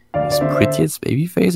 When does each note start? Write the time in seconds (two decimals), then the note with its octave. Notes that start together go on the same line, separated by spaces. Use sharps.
0.14 D2 D5 F5
0.32 D5
0.41 D3 C5 E5
0.55 C5 E5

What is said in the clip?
ist Brit jetzt Babyface?